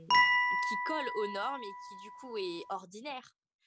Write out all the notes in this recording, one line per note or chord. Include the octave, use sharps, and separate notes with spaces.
B5 B6